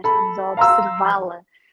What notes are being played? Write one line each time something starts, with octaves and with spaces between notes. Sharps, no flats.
A4 B5
F5 A#5 C6 E6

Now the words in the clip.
estamos a observá-la.